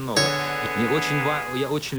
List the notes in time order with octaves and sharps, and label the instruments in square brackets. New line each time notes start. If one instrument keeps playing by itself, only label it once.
[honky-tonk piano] D3 [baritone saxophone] B3 [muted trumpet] G#4 [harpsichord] C#5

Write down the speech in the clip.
много. Я очень, я очень